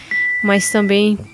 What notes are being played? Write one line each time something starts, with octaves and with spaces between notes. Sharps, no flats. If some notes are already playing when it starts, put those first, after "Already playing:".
B6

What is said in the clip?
mas também